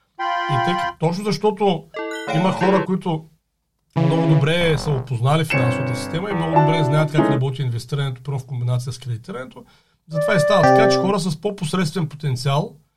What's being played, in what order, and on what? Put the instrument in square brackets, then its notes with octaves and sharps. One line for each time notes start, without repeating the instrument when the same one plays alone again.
[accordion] F4 G5 B5 C6
[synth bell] E4 A4 D#5
F#6 B6 G7
D#3 A3 C#5 F5 G5 D7
A#5
E4 F4 G4 G#4 B4 C#5
[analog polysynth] C#3 E3
G1
[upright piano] G1 C4 C#5 C#7 E7
E2
D4 E4 F#4 A5
E3 G#3 A3 C#4 D#4 E4
[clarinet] D5
[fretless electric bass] C3 [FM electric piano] G4